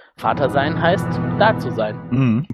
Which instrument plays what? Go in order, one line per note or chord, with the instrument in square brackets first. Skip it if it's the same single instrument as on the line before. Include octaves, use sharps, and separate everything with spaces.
[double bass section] G#1 F2 G#2 B2 E3 B3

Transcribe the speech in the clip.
Vater sein heißt, da zu sein. Mhm.